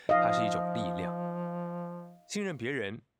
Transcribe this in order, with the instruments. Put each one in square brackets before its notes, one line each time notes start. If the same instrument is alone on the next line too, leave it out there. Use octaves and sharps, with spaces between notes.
[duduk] F3 [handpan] D#5 F5